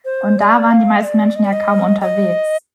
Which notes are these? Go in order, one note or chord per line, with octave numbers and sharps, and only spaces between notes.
C5
D5
F5
D5
D#5
D5
D#5
D#5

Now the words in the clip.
Und da waren die meisten Menschen ja kaum unterwegs.